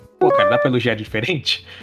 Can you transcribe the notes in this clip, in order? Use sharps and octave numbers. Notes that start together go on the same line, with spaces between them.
F#4
C#5
D5